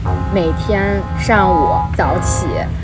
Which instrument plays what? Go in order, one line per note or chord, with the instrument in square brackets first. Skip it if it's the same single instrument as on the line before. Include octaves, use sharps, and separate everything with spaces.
[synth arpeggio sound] F#2 [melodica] G#3 C4
[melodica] B3 C#4
[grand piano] G#1 [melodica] G#4 C5